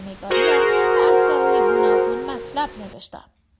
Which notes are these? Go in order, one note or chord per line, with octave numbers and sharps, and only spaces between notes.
F#4 G#4 A#4 C5